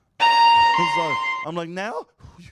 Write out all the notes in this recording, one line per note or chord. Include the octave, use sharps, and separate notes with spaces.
A#5
C6